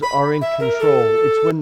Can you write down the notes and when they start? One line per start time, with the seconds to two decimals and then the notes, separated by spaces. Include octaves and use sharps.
0.02 B5
0.41 E5
0.60 A#4
0.80 A4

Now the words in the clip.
are in control. It's when